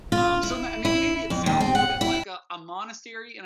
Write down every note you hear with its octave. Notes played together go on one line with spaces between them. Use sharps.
F4
E4
E4
F2
D#2
C4
F#5
E4